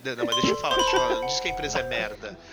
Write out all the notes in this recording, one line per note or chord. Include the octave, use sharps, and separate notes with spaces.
D5
C6
A4
C5 C6
B5
A5
C5 B5
F#5
F#5
C5